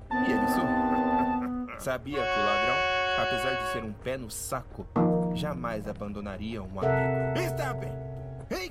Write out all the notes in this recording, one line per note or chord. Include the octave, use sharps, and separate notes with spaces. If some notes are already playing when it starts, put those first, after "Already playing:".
D#2 B3 C4 A5
F#4 C#5
D#3 F3 A#3
C3 A4 A#4 E5 F#5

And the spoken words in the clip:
E ele sorriu. Sabia que o ladrão, apesar de ser um pé no saco, jamais abandonaria um amigo. Está bem! Em